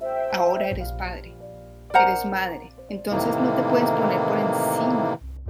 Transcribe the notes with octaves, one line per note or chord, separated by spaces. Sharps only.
C5 E5 G5
A#4 C5 F#5 A#5
A2 C3 D#3 E3 A#3